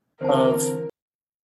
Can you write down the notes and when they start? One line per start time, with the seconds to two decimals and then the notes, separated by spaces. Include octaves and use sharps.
0.21 D3 E3 C4 A#4 C5 A5